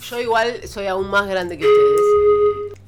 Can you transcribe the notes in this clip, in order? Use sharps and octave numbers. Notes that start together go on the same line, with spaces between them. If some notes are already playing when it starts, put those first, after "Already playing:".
G#4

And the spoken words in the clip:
Yo igual soy aún más grande que ustedes y